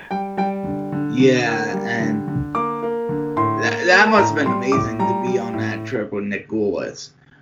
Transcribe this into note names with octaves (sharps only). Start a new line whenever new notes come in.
G3 G5
G3 G5
D3
D3
D3
A#3
G3
D3
D3
A#3 D6
A#3
D3
A2 C6
A#3
A#3
A5
A2 A#5
G3 C6
A2 D6
G3 A#5
G3
A2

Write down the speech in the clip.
yeah, and that, that must have been amazing to be on that trip with Nick Gulas.